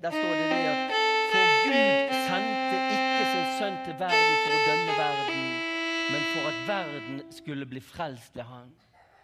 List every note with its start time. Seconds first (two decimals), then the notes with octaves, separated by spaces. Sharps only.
0.12 D#4
0.51 C4
0.91 A4
1.31 A4
1.70 C#4
2.10 C4
4.10 A4
4.49 A4
4.89 G#4
5.28 E4